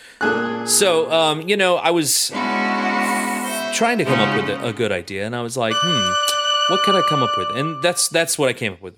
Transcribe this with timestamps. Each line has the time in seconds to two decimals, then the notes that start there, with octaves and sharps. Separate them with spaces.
0.21 A#2 D4 G#4 A4 F#6
2.32 G#3 B3 C#4 D4 E4 F#4
3.44 C5 E5
4.03 C#3 G#3 C#4 D#4 F4 F#4
5.71 D5 F#6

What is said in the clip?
So, um, you know, I was trying to come up with a, a good idea, and I was like, hmm, what could I come up with? And that's that's what I came up with.